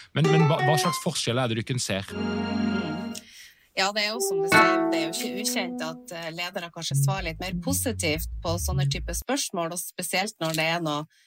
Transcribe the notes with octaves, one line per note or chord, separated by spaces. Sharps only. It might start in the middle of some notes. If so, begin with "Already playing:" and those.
G4
A4
F#4
C6
F#2 G#3 A#3 F6
G4
A3 E4 F#4 A4
B3
C#3
G#1
F3
F#2
A1
G#1
G2
D2
C#3
A1